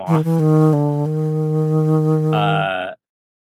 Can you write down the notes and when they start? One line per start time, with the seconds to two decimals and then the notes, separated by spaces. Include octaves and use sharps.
0.07 E3
0.15 D#3
0.24 E3
0.40 D#3
0.73 D3
1.06 D#3